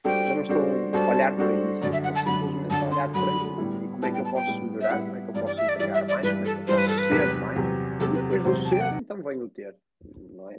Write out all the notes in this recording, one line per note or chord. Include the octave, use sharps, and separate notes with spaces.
G3 D4 F#4 A4 C5 G5
G3 D4 F#4 A4 C5
G3 D4 F#4 A4 C5 A5
G3 D4 F#4 A4 C5
F#2 D3 F#3 D5
E5
F#5
A5
F#2 D3 F#3 B5
F#2 D3 F#3 A5
C6
F#2 D3 F#3 B5
A2 G3 B3 E4
A2 G3 B3 E4 A5
G5
A5
G5
A2 G3 B3 E4
E5
A2 G3 B3 E4 F#5
G2 E3 G3 D5
D5
E5
D5
G2 E3 G3 D5
E5
D5
G2 E3 G3 B4
A4
G2 E3 G3 C5
B4
A4
B4
E2 C3 F#3
E2 C3 F#3
E2 C3 F#3 A4
B4
B4
E2 C3 F#3 C5
A5
G5
F#5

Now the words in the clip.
eu já não estou a olhar para isso, estou simplesmente a olhar para mim e como é que eu posso melhorar, como é que eu posso entregar mais, como é que eu posso ser mais. E depois do ser, então vem o ter, não é?